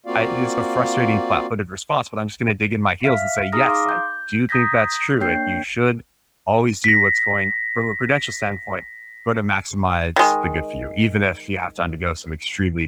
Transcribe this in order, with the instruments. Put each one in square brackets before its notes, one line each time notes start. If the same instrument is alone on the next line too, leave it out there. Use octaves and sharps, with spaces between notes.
[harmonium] A#3 C4 F4 F#4 D5 F5
[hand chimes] E5 F5 F6 B6
D#4 G#4 A#5 D#6 F6 A#6
F5 C6 D6
G6
A#5 D#6 G6 G#6 A#6 B6
A#3 D4 C#5 G5 G6 C7
[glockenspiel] A#6 B6
[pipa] D#3 G#3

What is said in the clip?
I, it's a frustrating flat footed response, but I'm just going to dig in my heels and say, yes, I do think that's true. It, you should always do what's going from a prudential standpoint, go to maximize the good for you, even if you have to undergo some extremely